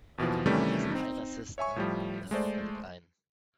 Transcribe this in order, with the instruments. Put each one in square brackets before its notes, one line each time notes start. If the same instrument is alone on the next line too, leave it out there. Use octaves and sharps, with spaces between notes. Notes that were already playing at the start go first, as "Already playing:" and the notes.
[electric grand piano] D#2 B2 E3 F3
C3 D#3 E3 G3 A3 C#4
C4 D#4
C#5 E5 G#5 C#6
A2 F3 G3
G#3 A3 C5 D5